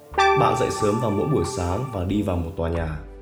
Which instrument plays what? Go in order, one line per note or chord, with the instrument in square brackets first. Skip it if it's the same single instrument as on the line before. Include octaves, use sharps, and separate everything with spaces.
[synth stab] G4 A5 D6